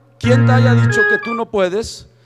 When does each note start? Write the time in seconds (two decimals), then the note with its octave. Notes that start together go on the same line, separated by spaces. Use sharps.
0.24 A#2
0.89 G#4
1.23 D6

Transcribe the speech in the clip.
quién te haya dicho que tú no puedes,